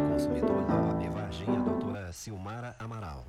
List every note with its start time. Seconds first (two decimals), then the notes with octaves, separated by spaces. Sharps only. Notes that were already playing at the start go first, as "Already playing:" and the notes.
Already playing: D2 D3 D4
0.11 D4
0.30 B3
0.42 A3
0.49 G3
0.69 A1 A2 E3
1.47 B1 B2 G3
1.67 A3